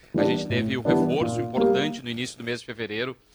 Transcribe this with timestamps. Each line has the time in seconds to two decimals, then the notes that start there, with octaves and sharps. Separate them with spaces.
0.14 E3 G3 B3 D4
0.50 A2
0.85 E3 G3 B3 D4
1.21 A#2
1.56 G3 A#3